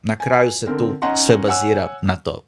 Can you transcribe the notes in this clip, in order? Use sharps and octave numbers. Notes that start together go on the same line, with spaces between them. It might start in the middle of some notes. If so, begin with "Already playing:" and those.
G#5
D3 C4 A#4
C#4 D#4 D#5 F#5 A#5 C6
C#5 F#5 G#5 E6